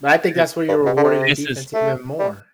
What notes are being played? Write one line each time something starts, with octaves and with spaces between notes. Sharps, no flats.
G2
B2
D3
C3
A3
G3